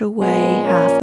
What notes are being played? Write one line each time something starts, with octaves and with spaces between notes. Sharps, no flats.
A#2 F3 G#3 B3
A#3 C#4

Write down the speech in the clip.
away half